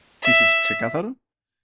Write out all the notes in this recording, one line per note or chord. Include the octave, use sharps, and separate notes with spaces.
E5